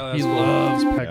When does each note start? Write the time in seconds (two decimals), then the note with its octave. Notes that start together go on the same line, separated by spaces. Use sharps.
0.19 C4 E4
0.67 D4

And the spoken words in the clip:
Oh, he cool. loves Peggle.